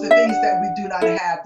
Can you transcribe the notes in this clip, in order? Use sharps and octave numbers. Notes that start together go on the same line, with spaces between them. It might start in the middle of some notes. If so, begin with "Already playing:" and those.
Already playing: D4 G4
E5
F#5
E4 A4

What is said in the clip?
the things that we do not have